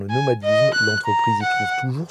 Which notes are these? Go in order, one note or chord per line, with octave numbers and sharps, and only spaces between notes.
G#5
D#5
F#6
A#5
F#5